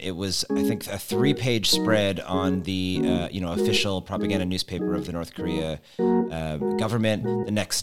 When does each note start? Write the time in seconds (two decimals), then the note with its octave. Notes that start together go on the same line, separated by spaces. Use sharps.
0.50 G#3 C#4 G#4
1.11 G#3 F#4 A#4
1.72 F#3 D#4 A#4
2.33 F#3 C#4 G#4
2.95 D#3 A#3 C#4 F#4
3.55 G#3 F#4 A#4
4.16 G#3 D#4 G#4
4.77 F#3 D#4 G#4
5.38 F#3 D#4 A#4
5.99 F#3 A#3 F#4 A#4
6.60 G#3 F#4 A#4
7.21 A#2 G#3 F#4 A#4